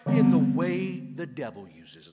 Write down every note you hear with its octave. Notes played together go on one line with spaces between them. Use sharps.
D3 E3 G3 B3 C4